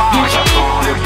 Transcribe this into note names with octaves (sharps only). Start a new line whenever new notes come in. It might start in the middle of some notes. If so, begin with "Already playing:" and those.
C4
C#5
E4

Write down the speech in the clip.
J'attends